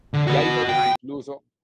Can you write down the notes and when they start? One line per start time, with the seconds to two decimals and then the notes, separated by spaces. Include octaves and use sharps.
0.14 D3
0.27 F#4 B4
0.69 G5